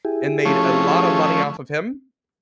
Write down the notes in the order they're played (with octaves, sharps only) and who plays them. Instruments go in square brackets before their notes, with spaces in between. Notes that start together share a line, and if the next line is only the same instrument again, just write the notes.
[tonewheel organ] E4 G4 G#4
[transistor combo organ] F3 A3 C#4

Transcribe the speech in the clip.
and made a lot of money off of him.